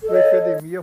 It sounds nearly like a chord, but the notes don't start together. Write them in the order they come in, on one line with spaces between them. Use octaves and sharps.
A4 D#5 C#5